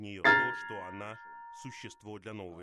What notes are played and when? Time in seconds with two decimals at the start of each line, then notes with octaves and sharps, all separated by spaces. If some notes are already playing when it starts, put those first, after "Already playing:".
0.24 A#5 F6 G#6 A6 C7